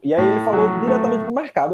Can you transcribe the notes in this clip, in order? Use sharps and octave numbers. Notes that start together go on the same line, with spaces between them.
A2
F#3
A3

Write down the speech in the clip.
E aí ele falou diretamente para o mercado.